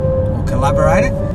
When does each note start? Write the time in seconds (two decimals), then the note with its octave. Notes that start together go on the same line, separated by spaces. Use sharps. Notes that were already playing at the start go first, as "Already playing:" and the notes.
Already playing: C5
0.48 C#5
0.59 C5
0.68 C#5
1.16 D5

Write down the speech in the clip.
or collaborate it,